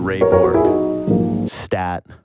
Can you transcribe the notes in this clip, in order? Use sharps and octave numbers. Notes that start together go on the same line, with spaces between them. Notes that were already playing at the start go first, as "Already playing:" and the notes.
Already playing: B1 A#2 F#3
A#4 C#5
A#4 C#5
F#4 A#4
E4 G#4
D#4 F#4
A#1 G#2 F#3 A#3